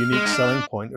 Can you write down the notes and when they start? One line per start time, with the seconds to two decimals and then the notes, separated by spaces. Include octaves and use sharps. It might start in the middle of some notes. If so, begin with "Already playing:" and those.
Already playing: F6
0.12 G#3
0.25 D#4
0.32 D4